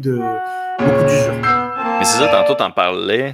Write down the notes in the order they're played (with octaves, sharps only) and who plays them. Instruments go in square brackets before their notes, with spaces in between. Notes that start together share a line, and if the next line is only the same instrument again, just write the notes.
[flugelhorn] F#4
[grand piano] D#2 A#2 C#3 [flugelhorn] C#5
[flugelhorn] B3 [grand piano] E6 G6 C7
[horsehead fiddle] A#3 A5 [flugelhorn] C4
[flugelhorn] D5 [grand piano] D#7 F7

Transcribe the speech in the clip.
de, beaucoup d'usure. Mais c'est ça, tantôt, tu en parlais.